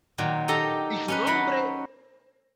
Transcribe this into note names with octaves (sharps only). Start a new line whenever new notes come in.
A#2 D#3 F#3
D#4 G4 A4 A#5
C#4 D#4 B4
F#3 F#5 B5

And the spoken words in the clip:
Y su nombre